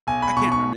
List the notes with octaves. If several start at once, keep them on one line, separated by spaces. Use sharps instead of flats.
B1 G#5
B5
B2 C#6
C#6